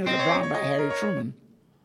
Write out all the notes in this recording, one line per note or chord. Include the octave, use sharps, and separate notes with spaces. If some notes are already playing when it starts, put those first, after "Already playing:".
C4 D#5
C#5
C#5
C#5
D#5
C#5
A#4
C#5
C#5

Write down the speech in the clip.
of the bomb by Harry Truman,